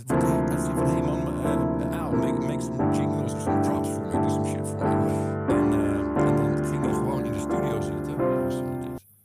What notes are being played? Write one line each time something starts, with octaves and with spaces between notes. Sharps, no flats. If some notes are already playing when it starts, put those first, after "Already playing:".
D2 C3 F3 A#3 E4
D2 C3 F3 A#3 E4
D2 C3 F3 A#3 E4
D2 C3 F3 A#3 E4
G2 D3 A3 E4 G4
G2 D3 A3 E4 G4
G2 D3 A3 E4 G4
G2 D3 A3 E4 G4
D2 D3 G3 D4 F4
D2 D3 G3 D4 F4
D2 D3 G3 D4 F4
D2 D3 G3 D4 F4
C3 G3 C4 F4 C5